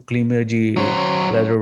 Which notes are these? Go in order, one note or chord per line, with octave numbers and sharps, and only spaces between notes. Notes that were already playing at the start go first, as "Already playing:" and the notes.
F#3 C#4 C5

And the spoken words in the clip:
clima de Leather